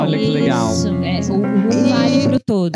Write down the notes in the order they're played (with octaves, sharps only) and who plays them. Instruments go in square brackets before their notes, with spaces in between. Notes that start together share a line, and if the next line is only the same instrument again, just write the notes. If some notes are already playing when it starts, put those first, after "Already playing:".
Already playing: [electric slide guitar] E3 [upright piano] C#4
[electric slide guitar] C4
[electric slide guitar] F3 [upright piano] C#4
[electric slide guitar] F2
C3
G#3
[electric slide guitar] G3 [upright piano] C4
[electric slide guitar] A2 [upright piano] D4
[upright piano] C#4
[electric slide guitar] E3 [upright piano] D4
[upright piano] C#4
[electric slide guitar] A2